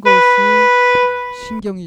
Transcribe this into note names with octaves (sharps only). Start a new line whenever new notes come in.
B4